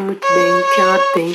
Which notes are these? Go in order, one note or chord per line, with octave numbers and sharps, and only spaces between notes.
C#5
C#5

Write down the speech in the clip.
muito bem o que ela tem.